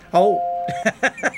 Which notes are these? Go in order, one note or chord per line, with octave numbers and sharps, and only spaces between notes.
C5 F5
C5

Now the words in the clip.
Oh,